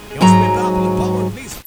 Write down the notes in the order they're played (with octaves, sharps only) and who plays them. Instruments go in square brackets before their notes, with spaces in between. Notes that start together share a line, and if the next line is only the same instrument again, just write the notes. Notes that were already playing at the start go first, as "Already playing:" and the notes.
[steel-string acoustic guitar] G#2 F#3 A#5